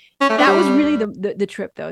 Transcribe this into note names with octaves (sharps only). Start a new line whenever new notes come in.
C#4
A3
D4
G3